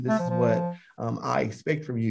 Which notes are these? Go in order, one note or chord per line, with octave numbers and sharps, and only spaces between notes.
A3
F3
F3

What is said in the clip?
This is what um, i expect from you.